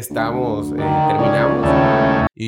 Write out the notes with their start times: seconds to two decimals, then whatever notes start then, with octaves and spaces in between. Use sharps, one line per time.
0.10 D2
0.78 D3 D#3
1.18 C#2 C#3 D5
1.63 D#2 A2 C#3 A3